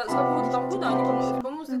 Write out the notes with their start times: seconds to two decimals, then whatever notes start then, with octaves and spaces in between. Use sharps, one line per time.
0.08 C3 F3 B3 D4 B5
0.84 C3 F3 B3 D4 C6
0.96 B5
1.05 C6